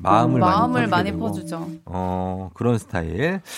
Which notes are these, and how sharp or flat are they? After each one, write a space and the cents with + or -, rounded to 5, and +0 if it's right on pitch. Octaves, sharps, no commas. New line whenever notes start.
E3 +25 D#4 +25 D5 +0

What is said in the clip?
마음을 많이 마음을 퍼주게 많이 되고. 퍼주죠. 어, 그런 스타일.